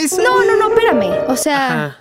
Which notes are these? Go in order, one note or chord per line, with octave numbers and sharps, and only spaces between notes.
F#4
G4
A4
A#4
D5
D#5